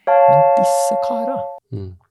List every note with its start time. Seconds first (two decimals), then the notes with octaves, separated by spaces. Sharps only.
0.07 C#5 F5 A5